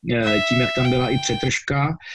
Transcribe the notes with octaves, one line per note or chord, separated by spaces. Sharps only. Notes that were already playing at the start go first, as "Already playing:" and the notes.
E5
G5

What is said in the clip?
tím, jak tam byla i přetržka.